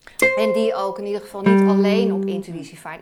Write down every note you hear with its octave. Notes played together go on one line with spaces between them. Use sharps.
C5
G3